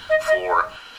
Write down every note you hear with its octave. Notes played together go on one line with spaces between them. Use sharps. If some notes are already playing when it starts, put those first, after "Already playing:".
D#5
D#5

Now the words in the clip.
for